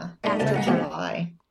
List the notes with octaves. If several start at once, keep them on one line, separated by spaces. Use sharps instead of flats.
G#3 A3 D4 D#4
D2 C#3 A#4 A5
G#3 F#5 A#5
B2 C4 G4 G#4